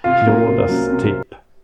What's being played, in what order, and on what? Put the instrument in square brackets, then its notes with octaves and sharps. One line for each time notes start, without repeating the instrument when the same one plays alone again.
[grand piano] C3 [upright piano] F4
[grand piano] F#3 A#3 C#4
C3
F#3 A#3 C#4
C3